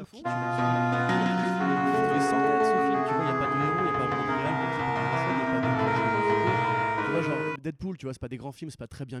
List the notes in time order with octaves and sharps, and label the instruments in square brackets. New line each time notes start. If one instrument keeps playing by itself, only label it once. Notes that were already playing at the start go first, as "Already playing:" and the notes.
[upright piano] B2 [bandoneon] F4
[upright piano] B2
B2
B2
B3
F#3
F#3
F#3
[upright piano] C#3 [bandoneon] F#4
[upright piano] C#3
A3
C#3
C#3
A3
A3
C#3
[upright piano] C3 [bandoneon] G#4
[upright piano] C3 [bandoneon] A4
[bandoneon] G#4
[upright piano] E3
D2
D2
D2
D2
D2
[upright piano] C3 [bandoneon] A#4
[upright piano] C2
E3
C2
C2
E3
C3
C3
[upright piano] B1 [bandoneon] A#4
[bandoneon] A4
[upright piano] A2
[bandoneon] A#4
[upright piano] A2
G#3
A2
B1
A2
A2
[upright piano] G#2 [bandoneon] B4
[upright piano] D#3
D#3